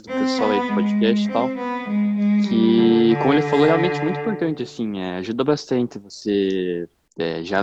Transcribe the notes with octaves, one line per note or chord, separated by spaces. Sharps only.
C4
B3
G#3
C4
B3
G#3
G#3
G3
D3
D3